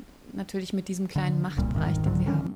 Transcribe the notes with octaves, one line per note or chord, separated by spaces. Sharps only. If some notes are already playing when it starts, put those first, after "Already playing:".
D3
D1 C2 A#2 G3
F1 G#2 C3 D#3
C2 G#2 D3 F#3
D3 D#3 G3 C#4